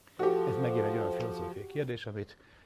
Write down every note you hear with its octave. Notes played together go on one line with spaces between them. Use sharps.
F3 F#4 G4 A4